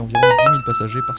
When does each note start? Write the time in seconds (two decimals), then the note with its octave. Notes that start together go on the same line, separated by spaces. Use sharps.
0.15 G#5
0.23 B4
0.31 A#5
0.39 D#5
0.46 E6